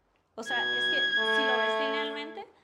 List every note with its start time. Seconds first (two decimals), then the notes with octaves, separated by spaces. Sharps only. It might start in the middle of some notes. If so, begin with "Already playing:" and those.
0.48 B2 G#6
1.18 A3